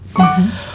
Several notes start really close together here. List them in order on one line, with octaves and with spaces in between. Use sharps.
C#6 F#5 D6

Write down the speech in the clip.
Mhm.